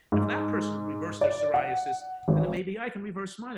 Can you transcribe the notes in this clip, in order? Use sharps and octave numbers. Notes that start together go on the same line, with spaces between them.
G#2
D5
F#5
G#1